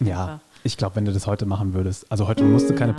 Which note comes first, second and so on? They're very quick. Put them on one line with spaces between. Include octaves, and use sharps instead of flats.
C#4 G#4 A#4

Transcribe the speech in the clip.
Einfach. Ja, ich glaube, wenn du das heute machen würdest, also heute musst du keine ja.